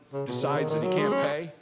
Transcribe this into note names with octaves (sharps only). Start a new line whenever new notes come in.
C#3
B2
C#3
D#3
D#3
F#3
G#3
C#4